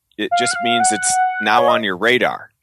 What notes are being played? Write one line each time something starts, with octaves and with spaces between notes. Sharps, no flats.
F5
F#5
F5
F#5
C#5
D#5